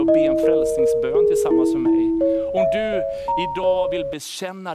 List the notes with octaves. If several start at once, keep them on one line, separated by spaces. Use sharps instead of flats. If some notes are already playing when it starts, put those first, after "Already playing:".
Already playing: E4
D#5
A#4
A#4
G#4
E4
E4
C#5
E5
C#5
A#5
C#5